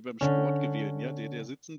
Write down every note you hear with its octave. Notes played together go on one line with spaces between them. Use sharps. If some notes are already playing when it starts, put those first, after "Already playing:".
D3 C#4